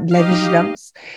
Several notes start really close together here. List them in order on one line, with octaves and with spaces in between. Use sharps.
F5 G4 D#5 D#4